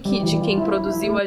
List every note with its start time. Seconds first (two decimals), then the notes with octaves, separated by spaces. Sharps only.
0.05 G3
0.23 E3
0.40 F4
0.58 E4
0.86 E4
1.03 A3